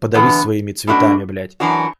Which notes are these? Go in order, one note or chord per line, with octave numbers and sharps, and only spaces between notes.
E2 D3 B3
B2 A3 D4 F#4
F#2 E3 D4 F#4